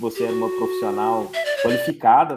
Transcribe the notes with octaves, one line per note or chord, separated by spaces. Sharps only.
G4
F#4
E5
D5
C#5
D5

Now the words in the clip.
você era uma profissional qualificada